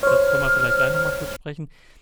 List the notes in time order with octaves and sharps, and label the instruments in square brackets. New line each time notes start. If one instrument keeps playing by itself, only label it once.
[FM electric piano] C5 C#5 [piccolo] F6